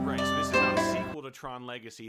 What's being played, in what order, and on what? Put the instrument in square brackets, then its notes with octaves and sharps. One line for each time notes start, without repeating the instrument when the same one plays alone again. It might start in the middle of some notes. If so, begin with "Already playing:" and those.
Already playing: [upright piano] F2 C3 G3
[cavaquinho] D5
[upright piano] B1 A2 G3 D4 [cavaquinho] C5
[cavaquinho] E4